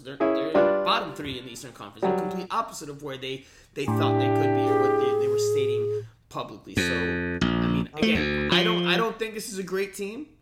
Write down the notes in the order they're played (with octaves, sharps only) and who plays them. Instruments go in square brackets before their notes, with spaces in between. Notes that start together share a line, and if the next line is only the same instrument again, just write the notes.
[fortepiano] C#4 E4 G#4
G3 D4 F4 B4
F#3 G3
[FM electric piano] A2 [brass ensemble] D4 E4 G4
[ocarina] G#4
[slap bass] F2
A#1
A3
D2
F3